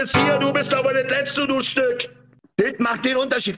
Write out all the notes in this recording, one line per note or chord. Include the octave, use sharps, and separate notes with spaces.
B2 D3 G3 B3 C#4